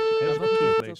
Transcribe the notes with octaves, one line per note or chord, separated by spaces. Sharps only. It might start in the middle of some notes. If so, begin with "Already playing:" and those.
Already playing: A4
A4